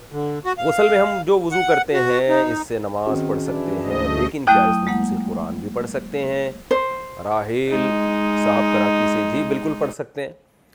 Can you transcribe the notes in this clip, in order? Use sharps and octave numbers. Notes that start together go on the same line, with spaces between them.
D3
F#4
F5
F#5
F#4
D#4
D#3 C4 C#4 F#4 G#4
E3 D4
D2 A3 D#5
F#3 A3 E4 G5 D#6 F#6
G#3 A#3 F#5
C5
G#3 D#4